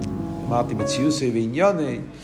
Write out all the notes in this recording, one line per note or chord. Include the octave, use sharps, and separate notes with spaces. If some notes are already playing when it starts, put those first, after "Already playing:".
Already playing: G#1 F#2 C#3
E3
C#3
D#4 C#5 C#6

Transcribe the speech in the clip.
אמרתי מציוסי ועניוני,